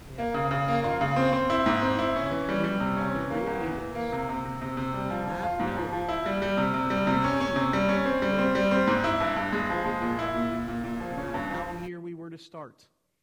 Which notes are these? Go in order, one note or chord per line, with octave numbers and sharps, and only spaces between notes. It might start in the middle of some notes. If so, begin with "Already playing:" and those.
A#3
C#3
C#3
A#3
F4
C#3
C4
C4
E4
G#2
C4
E4
C#4
E3
G3
G3
C3
C#4
E3
A#3
E2
E3
E3
A#3
C3
C3
C3
C3
C3
G3
F3
F3
F4
G#2
F3
F3
E4
G3
G3
C3
C3
G3
C3
C#4
C#4
C3
G3
C#4
C4
G3
C4
G3
C4
G#2
E4
G2
G2
G#3
F3
G#3
A#2
E4
A#2
A#2
A#2
A#2
F3
C#4
G2
F3